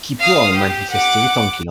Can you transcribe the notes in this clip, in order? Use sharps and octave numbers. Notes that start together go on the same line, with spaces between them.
F5 D#6
G4
F#5 D6